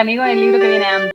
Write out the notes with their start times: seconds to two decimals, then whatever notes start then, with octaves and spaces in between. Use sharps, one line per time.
0.23 G4
0.61 D5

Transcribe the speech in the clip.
amigos es el libro que viene